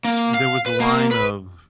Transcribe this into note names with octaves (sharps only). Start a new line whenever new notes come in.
A#3
F5
B4
A#3
B4